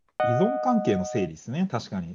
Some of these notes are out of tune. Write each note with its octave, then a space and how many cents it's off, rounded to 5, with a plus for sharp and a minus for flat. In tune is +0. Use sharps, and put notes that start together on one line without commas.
D#5 -15 F#5 +0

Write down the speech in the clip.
依存関係の整理ですね、確かに。